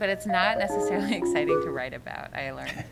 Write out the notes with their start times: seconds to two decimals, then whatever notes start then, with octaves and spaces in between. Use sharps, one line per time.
0.09 D#5
0.29 F5
0.43 D#5
0.56 C#5
0.69 D#4 G#4
0.83 D#4
0.95 C#4
1.22 F4
1.36 F4
1.49 G#4 B4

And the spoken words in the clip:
but it's not necessarily exciting to write about, I learned.